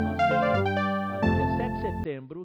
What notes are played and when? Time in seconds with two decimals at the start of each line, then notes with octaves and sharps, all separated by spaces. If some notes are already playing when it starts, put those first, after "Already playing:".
Already playing: F2 D3 A3 G5
0.19 F5
0.31 C5
0.42 D5
0.54 G2 F5
0.57 G3
0.65 G5
0.77 D5
1.22 G1 F2 C3 F3 A3 A5